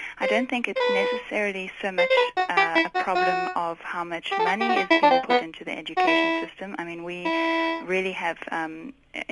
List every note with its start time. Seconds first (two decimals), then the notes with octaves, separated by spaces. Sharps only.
0.22 C5
0.76 C5
0.80 B4
1.98 C5
2.10 C5
2.17 B4
2.37 F#4
2.57 G4
2.75 E4
2.95 F#4
3.15 F#4
4.31 G4
4.39 A4
4.46 G4
4.61 G4
4.69 F#4
4.76 G4
4.91 E4
5.03 D4
5.11 C4
5.30 B3
5.97 F#4
6.07 E4
7.25 E4